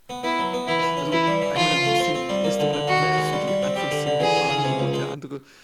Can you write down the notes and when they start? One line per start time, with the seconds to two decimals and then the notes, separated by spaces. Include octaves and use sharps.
0.09 B3
0.23 B3 E4
0.39 F#3
0.53 B3
0.67 E3 E4
0.82 E3
0.97 C#4
1.12 E3 E4
1.27 G3
1.42 E3
1.55 F3 F4
1.71 C#3
1.85 A3
2.00 C4
2.14 C4
2.29 G3
2.44 A#3
2.59 D3
2.73 D3
2.88 D#3 F#4
3.03 D#2
3.17 G#3
3.32 G3
3.47 G3
3.62 C4
3.76 G3 G4
3.91 D3
4.06 D3
4.20 E3 G#4
4.35 E3
4.49 C#3
4.64 C3
4.79 C#2
4.93 G#3